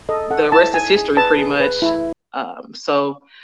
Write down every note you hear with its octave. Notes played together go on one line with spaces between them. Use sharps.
A4 D#5
A4 F#5
E4 A5
D#4 G#5
G#4
B4 A5
G#4
B4
E4